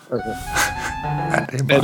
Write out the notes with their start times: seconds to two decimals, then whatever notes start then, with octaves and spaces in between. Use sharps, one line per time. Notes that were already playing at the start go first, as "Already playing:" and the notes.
0.18 C#3 F#5
0.29 C3
0.40 B2
0.47 C3 G#5
0.63 C3
0.75 B2 A5
0.89 C3
1.03 D3 G#5
1.18 E3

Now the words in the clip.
Altså, ja det er meget.